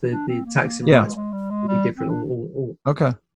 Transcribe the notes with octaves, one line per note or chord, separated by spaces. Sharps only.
D4
C4
A#3
A#3
A#3
G#3
G#3
G3
G#3
G3
C4
D4